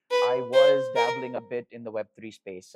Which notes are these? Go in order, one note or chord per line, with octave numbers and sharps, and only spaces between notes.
B4
C5
A#4